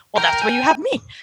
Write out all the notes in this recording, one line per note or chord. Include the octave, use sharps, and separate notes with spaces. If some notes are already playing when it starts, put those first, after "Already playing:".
A#4 G5
G5 G#5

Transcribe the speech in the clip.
Well, that's why you have me.